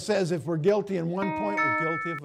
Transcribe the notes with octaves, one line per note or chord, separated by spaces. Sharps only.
D#4
E6 A6 C#7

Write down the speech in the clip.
says if we're guilty in one point, we're guilty of